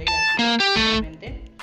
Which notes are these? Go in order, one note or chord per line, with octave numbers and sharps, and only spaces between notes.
A5
A#3
G4
A3